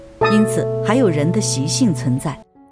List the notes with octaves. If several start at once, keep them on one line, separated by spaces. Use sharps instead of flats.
B2 A3 A4 A5 D#6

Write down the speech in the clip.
因此还有人的习性存在。